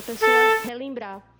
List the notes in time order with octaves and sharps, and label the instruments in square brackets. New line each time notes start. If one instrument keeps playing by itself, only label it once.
[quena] A4